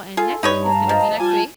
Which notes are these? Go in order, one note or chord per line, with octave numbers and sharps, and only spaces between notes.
F4 G#4 A4
G2 D#4 B4 C#5
F5 A5 A#5
F3 D#5
F4 G#5 A5